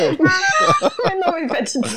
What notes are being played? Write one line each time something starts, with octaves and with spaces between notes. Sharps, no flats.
F#4
G5
D#5
D6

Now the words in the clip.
mais pas du tout.